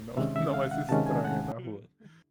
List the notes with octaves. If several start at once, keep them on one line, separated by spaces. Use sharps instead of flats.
C3 D#3 G#3 C#4 E5
E5
F5
F#5
C3 D#3 G#3 C#4 A5
G#5
F#5